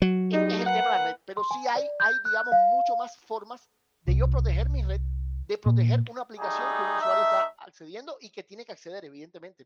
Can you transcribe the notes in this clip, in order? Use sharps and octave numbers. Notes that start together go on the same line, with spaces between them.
F#3
E2 G3 D#4
A#3 B4 F#5
C6
G#5
D5
G6
F#6
F5
C2
A#2
G3 A3 D#4 G#4
A3 D#4 E5